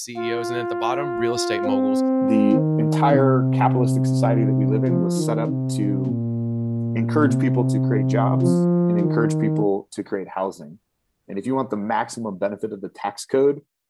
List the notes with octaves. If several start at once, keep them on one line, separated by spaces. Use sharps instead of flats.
F4
F4
C4
D#3
C3
F3
D#3
C3
A#2
C3
F3
D#3